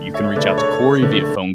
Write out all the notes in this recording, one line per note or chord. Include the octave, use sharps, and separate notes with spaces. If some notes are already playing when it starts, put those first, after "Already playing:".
Already playing: D3 A3
C#5 E5
D3 A3 B4 D5
A4 C#5
D3 A3